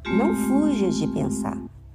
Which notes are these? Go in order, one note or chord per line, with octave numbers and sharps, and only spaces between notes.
G#3 A3 C4 F4 G4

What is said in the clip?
Não fujas de pensar.